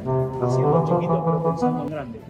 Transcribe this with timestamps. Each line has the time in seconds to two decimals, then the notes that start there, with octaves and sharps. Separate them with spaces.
0.03 C3
0.40 B2
0.51 C3
0.63 D3
0.73 E3
0.91 F3
1.09 E3
1.26 E3
1.45 E3
1.62 B3